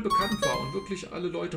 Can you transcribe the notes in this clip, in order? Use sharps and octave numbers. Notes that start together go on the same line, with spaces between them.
C#6
A#5
D#6
C#5
C6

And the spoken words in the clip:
bekannt war und wirklich alle Leute